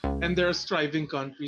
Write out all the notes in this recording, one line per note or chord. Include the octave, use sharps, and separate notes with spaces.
C#2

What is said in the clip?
And they're a striving country.